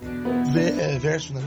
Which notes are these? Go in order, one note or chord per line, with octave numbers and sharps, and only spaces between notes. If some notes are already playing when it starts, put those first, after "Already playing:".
Already playing: B2
B3
D4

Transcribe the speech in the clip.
é, versus, né?